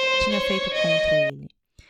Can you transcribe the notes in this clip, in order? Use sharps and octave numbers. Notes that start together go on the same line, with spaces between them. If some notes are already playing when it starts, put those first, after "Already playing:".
Already playing: C5
C#5
D#5